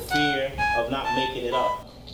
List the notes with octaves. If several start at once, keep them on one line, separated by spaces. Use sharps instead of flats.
F#5
G#5
A5
B5